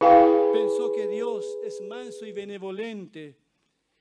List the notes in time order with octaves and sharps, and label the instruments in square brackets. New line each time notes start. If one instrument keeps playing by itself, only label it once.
[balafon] E4 F5 G5 [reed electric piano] G#4 B4